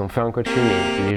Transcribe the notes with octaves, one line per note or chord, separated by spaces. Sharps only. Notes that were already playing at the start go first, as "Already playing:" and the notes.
A#3 C4 G4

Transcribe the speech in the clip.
ont fait un coaching et les